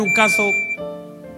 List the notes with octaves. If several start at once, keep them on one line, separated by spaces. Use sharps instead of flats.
D7